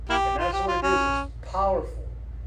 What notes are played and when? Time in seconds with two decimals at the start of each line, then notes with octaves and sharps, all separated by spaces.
0.09 A#3 E4 G4
0.38 F4
0.53 G4
0.67 F4
0.82 C#4